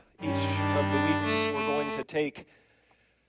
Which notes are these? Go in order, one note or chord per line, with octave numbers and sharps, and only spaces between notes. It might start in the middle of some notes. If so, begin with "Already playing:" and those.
G2 D#3 G3 C#4
D4
D4
A3
A3